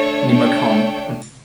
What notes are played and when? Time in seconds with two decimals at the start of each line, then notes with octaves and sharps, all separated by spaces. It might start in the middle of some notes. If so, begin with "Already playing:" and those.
Already playing: A3 D4 A4 C#5
0.30 A3 D4 A4 C#5 G5